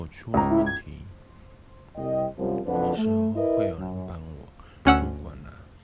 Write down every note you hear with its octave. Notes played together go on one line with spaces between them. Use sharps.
C#2 A#5
E4
G#6
C2 D#5 G5
C2 F#2 F3
F#1 F2 F3 D4 B4 F#5
A3
E4 A#4 B4 D#5 E5
F#2
D2 C#4 F#5 E6